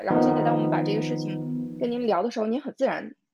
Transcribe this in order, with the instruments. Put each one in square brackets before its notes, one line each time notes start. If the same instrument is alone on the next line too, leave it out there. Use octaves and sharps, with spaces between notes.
[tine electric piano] D#3 F3 B3 D#4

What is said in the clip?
然后现在，当我们把这个事情跟您聊的时候，您很自然